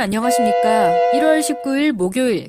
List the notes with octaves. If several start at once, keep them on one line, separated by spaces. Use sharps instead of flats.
B4 F5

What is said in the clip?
안녕하십니까? 1월 19일 목요일